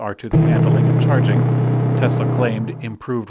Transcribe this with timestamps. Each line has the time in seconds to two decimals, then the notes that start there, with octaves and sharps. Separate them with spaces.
0.33 B2 D#3 E3